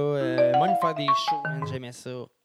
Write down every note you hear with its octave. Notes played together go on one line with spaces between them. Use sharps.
E4
D5
F#5
F5
C6
E5
C#6
G#5
D#3
G#2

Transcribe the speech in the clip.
Euh, même faire des shows, man, j'aimais ça.